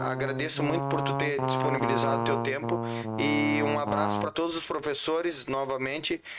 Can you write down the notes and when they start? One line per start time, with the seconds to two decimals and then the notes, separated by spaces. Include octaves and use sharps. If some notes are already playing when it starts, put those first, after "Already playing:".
Already playing: C3
0.55 C#3
1.38 C3
1.80 A#2
2.62 A#2
3.04 A2
3.85 G#2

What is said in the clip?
Agradeço muito por tu ter disponibilizado teu tempo e um abraço para todos os professores novamente